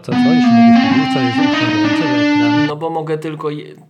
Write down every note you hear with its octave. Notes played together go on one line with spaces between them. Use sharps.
B3
A#3
C4
C#4
C4
D4
D#4
D#4
D4
D#4
D4